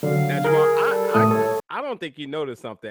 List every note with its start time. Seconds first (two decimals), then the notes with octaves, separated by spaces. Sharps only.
0.03 D3 F#3 F5
0.45 G#4 A#4
0.86 G3 A4
1.14 A2 A3 D#6
1.31 A4 C#5